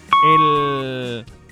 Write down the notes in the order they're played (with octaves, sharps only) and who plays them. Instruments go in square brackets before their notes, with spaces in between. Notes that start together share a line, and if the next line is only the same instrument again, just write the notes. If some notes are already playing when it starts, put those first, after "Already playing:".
[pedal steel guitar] C#6